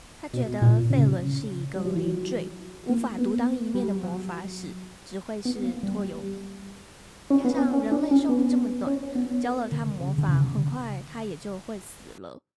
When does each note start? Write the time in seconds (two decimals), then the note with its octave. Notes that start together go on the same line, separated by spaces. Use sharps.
0.33 B2
0.62 A#2
0.90 C#3
1.76 G3
1.85 F#3
1.96 E3
2.05 F#3
2.89 A#3
3.18 B3
3.75 G3
4.03 F#3
5.45 B3
5.65 A#3
5.83 G3
7.30 C#4
7.45 B3
7.58 C#4
7.73 C#4
7.92 D4
8.11 C#4
8.29 B3
8.87 C#4
9.15 B3
9.43 A#3
9.72 D3
10.00 C#3
10.18 D3
10.29 C#3